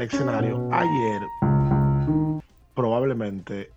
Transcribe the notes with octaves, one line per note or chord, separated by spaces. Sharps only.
C#4
B2
A#5
C#2
C#2
D#3